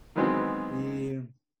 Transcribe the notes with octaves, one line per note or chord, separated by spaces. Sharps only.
D#3 E3 F#3 G#3 B3 C4